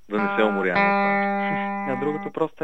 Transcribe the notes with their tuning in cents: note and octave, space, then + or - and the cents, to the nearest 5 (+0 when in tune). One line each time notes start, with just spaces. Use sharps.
G3 +30
G3 +30